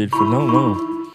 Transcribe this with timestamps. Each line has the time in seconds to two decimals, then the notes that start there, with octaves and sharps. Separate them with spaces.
0.12 E4 B5 C#6
0.41 E4
0.49 D#4 B5 C#6
0.74 E4